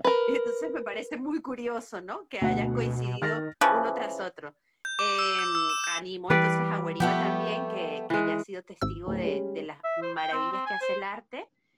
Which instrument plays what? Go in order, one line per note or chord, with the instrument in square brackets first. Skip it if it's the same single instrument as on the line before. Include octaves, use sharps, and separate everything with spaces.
[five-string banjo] A#4 B4
[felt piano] D2 F#5 [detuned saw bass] B2
[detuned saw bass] D#3 [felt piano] F6 A6 A#6
[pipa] C#3 E3 F3
[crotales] G6
D6
E6
G6
E6
E7
G6
[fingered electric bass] E3 [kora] G3 B4 D5
[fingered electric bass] F3 [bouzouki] A3 B3 G4
[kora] E3 G#3
[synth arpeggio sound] G#1 G#2 E6
[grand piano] D1
G3 G#3 C#4
[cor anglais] E5
C5
G5
C4
C4
G#5
C5